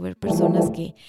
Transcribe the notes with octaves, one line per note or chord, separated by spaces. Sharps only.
E3 F3 G3 A3